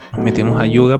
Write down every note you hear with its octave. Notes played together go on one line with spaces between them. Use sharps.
B2 F#3 A3 D#4
D#2 D#3 A3 D#4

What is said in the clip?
nos metemos a yoga